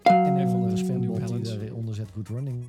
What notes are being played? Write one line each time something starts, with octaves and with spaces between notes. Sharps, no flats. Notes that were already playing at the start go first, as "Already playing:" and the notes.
F#3 F5